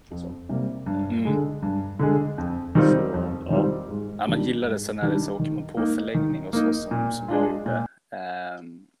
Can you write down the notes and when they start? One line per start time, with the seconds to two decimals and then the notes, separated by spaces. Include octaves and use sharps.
0.11 F2
0.49 C3 G3 A#3
0.86 G2
1.25 D3 G#3
1.63 G2
1.99 D3 G#3
2.38 F2
2.75 D#3 G3 C4 F4
3.14 F2
3.50 D#3 G3 C4 F4
3.89 G#2
4.26 D#3 G3 D4
4.64 G#2
5.02 D#3 G3 D4
5.40 D#3
5.77 A#3 D#4
6.15 D#3
6.53 A#3 D#4
6.91 A#2
7.28 G#3 D4 F4
7.66 A#2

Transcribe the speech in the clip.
Liksom. Mm. Så ja. ja. Man gillar det sen när det så åker man på förlängning och så som, som jag gjorde eh,